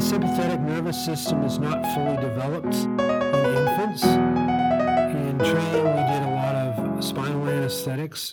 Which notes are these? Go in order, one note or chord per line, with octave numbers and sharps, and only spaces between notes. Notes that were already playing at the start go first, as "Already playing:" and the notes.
Already playing: E2 B2 G#3
F#5
F#5
E2 B2 G#3 E5
E5
G#5
F#5
E5
C#5
B2 G#3
C#5
D#5
C#5
C#5
B4
B4
G#5
E2 B2 F#3 F#5
G#5
F#5
F#5
E5
D#5
F#5
E5
G#2 E3 G#3 B4
A#4
E5
F#5
G#5
F#5
E5
F#2 C#3 E3 G#3
B4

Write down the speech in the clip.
sympathetic nervous system is not fully developed in infants. In training, we did a lot of spinal anesthetics